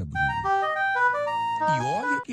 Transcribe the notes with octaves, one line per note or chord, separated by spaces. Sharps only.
G5
A#5
G4
D#5
G5
B4
D5
A#5
D#4
G#5
B4